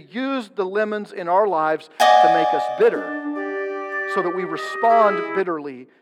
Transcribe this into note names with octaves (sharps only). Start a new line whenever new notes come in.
D5 D#5 F#5 G#5
D4
G4 D5
D#5
E4 G#4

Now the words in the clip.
use the lemons in our lives to make us bitter so that we respond bitterly